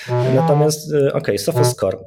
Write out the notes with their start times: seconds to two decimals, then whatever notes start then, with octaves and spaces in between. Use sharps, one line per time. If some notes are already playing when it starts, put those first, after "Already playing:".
0.08 B2
0.23 C3
0.38 E3
0.52 D3
1.55 B2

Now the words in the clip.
natomiast, y, ok, Sofa Score.